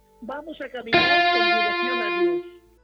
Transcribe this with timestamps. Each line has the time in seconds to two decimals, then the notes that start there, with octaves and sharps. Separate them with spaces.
0.94 F4 F5